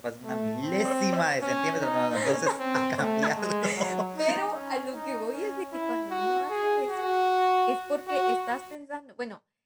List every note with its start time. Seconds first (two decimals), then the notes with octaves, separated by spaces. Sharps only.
0.24 A3
0.63 C4
1.42 C#4
1.81 D#4
2.20 C#4
2.59 C4
2.99 A3
3.37 G#3
3.76 F#3
4.16 D#4
4.55 C#4
4.94 D#4
5.33 C#4
5.72 E4
6.11 F#4
6.50 G#4
6.90 F#4
8.08 F#4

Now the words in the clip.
pasó una milésima de centímetro, no, no, entonces a cambiarlo. Pero a lo que voy es de que cuando uno hace eso, es porque estás pensando, bueno,